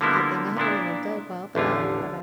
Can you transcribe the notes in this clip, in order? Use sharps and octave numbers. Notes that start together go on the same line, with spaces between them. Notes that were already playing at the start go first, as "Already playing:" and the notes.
D3 F3 G3 A#3 B3 E4
A#2 B3 D4 E4
A1 E2 D3 F4